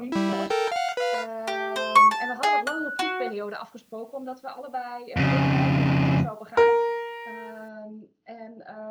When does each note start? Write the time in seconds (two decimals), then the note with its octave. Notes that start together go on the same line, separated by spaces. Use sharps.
0.12 G3 E4
0.50 A4 A#4 G5
0.72 F5 F#5
0.97 B4 F5
1.48 G4
1.76 C5
1.95 C#6
2.11 A5
2.43 G#4
2.67 F#6
2.99 F#4
5.17 F2 C#3
6.57 A#4